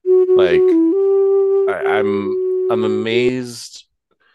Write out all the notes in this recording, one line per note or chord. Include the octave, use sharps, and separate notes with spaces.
F#4
F#4
F#4
E4
G4
G4
F#4
F#4